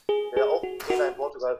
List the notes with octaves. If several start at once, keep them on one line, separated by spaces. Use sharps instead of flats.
G#4
G#4
F#4
F#4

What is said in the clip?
der auch Trainer in Portugal